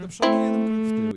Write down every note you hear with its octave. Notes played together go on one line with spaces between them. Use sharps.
A3 C4 E4